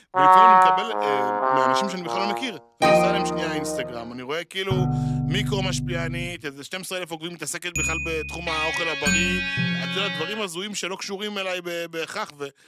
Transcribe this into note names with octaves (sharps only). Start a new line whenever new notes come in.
F#3
G#2
C3
A#2
D#2 D#3 F3 D#5 G5 C6 D#6
G#1 B2 D3
C#2 D#7
C#4
F1 F#3 G6 D#7
C3 F3